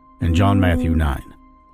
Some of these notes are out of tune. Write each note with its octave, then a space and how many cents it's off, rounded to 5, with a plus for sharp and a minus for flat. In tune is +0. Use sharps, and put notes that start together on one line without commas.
B3 +25